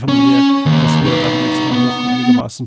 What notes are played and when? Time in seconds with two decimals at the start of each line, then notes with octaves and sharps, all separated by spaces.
0.08 C#4 G#5
0.66 D#2
1.05 D#4 B4
1.71 B3